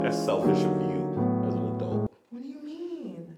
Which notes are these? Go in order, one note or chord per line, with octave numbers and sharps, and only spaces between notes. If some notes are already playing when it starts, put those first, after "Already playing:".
Already playing: E3 G#3 C#4 F4
D3 F#3 A#3 D#4 G4
A2 F#3 B3
A2 G#3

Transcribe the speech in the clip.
That's selfish of you as an adult What do you mean?